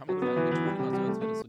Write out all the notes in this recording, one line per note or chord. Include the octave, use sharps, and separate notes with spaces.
F#3
B3
E3
E3
G3
C3
G3
A3
A3